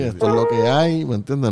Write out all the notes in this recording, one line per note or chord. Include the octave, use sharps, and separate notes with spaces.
A3
G#4
A#4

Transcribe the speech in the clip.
Esto es lo que hay, ¿me entiendes?